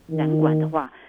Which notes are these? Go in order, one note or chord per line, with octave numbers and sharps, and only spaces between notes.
D#3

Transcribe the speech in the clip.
展馆的话，